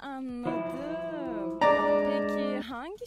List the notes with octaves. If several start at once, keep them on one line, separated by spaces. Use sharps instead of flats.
F3 E4
G#3 D4 D5 A#5